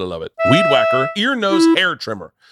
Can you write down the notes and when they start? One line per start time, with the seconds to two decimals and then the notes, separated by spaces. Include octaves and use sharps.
0.39 E5
1.51 E4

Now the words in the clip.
I love it. Weed whacker, ear, nose, hair trimmer.